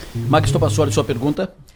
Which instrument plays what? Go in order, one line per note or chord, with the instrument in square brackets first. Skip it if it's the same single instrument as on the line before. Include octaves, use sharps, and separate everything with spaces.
[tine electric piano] A#2
C3
G#2
C#3
G#2